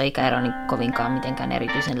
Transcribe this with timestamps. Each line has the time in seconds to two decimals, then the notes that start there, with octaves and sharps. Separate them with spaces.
0.21 C4 D4
0.93 A#3
1.68 A4 A#4 D5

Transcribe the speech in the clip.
ikäero, niin kovinkaan mitenkään erityisen